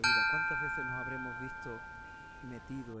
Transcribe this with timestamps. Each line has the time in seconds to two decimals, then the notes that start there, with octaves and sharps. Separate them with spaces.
0.04 A5 F6 G6 D7